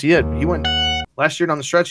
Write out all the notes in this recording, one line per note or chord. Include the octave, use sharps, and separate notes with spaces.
D#2
F#5